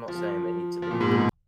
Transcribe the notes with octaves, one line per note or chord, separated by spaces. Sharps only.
F3
F3
A#2
G#2
B2